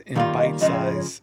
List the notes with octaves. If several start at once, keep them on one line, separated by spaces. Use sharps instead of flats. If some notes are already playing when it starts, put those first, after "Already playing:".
D#2 D#3 G3 A#3 F4 F5
D#5
F2 C#3 F3 G#3 D#5
C#5
C5
C#5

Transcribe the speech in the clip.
in bite-sized